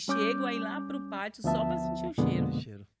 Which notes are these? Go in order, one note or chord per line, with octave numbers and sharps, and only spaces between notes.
G3 C#4 D6 G6
D2 F3 B3 E5 A5
F2 B2 D3 G#3 A#3 B3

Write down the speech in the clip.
chego aí lá pro pátio só para sentir o cheiro. Esse cheiro.